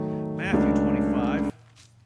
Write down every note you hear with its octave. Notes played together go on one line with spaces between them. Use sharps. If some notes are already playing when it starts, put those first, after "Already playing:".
Already playing: D#3 F#3 A3
C#2 C#3 F#3 A3 D4